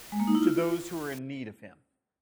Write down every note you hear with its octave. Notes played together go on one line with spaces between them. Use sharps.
G#3
A#3
D#4
E4
F4